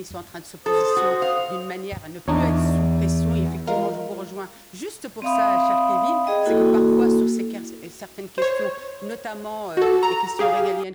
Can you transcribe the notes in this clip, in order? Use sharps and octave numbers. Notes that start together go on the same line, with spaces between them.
A4 C5 D#6
F#4
F5
E2 D4 D#4 C#5
G#3 F4 A#4
C4 D5 E5 F5 B5 D#6
G#4 D#5 G5
A#3 E4 F#4 A4
C5 C#5
F#4 A4
A#5
G4 G#4 F5